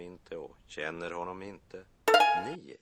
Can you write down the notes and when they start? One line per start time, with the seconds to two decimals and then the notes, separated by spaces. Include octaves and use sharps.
2.08 A4
2.14 F5
2.20 G#5